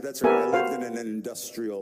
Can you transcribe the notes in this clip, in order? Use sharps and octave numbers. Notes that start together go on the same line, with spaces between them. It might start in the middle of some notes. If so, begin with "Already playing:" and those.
B3 G4 A4 A#4 E5 G#5
F#4 C5 F5